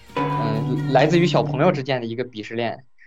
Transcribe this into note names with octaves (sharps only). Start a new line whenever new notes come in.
D3 F#3 C#4 B4